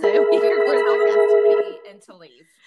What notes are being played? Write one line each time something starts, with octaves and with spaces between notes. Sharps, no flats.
G#4 A#4 E5 B5